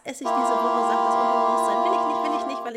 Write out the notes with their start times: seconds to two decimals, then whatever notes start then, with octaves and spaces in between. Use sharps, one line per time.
0.24 A#3 E4 F4 G4